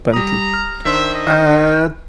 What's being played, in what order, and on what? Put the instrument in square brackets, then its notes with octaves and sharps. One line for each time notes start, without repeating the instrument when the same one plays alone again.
[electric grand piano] G3 D#6 [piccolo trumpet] A#5
[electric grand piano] F6
[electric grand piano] D#3 D4 C5 [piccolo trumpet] E5
[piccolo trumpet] D#5